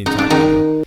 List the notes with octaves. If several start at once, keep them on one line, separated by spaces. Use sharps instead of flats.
D#4
D4
D#3 D#4